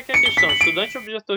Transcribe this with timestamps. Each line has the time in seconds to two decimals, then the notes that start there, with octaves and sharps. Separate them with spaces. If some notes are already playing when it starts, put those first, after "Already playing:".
0.14 C#7
0.26 G7
0.37 B6
0.49 F#7
0.61 D7